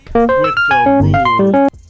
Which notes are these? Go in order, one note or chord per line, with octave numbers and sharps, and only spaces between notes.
A#3
C5
E6
F6
G#5
C#4
G1
F5
C6
G3
C#4